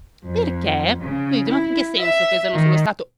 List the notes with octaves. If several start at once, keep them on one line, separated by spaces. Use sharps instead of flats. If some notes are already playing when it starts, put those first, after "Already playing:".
F2
C#3
E4
E5
D#3